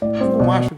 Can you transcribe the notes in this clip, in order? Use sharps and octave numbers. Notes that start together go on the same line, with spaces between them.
A2 D5
G3 C4 C5
B2 D5